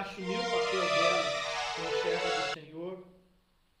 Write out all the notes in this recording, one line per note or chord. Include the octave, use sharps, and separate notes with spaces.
A#4 F5 C6
D5 E5 D6 D#6
A#6
F#5 G#5 A#5 C6 E6
A4 B4
C#5 F5 F#5 E6